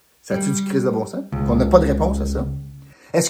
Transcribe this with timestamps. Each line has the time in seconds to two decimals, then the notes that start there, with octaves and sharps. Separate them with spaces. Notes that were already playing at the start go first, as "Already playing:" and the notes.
0.31 G3
1.32 C#2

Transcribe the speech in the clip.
ça a-tu du crise de bon sens? Qu'on n'a pas de réponse à ça? Est-ce